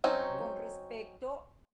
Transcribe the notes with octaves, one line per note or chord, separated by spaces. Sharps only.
F#3 C4 C#4 D#4